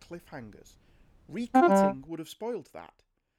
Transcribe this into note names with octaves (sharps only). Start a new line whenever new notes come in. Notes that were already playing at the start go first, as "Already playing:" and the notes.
C4
F4
G3